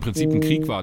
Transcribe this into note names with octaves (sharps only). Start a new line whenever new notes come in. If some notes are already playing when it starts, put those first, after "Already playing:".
D#3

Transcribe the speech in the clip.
Prinzip ein Krieg war